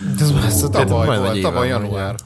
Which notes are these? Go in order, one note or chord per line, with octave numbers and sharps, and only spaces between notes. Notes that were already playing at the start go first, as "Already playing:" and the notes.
Already playing: G2
G2
A2
F2
G2
G2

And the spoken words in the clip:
Ez, ez tavaly ez volt, tavaly január.